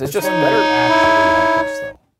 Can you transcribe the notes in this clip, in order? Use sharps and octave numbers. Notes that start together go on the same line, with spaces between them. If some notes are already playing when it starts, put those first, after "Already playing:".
D#4 C#5
E4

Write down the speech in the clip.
It's This just one better. may actually help us, though.